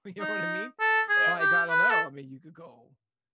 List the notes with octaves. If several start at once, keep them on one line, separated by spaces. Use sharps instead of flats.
D#4
A4
G#4
G4
B4
A4